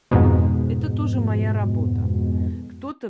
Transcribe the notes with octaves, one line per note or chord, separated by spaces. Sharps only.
F2 G#2 B2